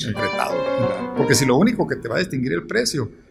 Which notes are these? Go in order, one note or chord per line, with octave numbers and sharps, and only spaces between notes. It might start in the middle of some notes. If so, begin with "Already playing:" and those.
G3 D5
G3
C#4 C5
C#4
F#3
B3
B2 A#4
B2